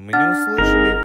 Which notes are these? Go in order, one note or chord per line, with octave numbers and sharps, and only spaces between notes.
D4 F#5 F6 A6
G1 C4 D#4 G#4 A#4